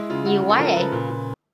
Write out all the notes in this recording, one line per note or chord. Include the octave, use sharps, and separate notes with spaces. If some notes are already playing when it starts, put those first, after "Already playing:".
Already playing: G#3 E4
C#3 F4
C#3 F#4
C#3
A4
F3 A#4
C#3 B4
A#2
A#2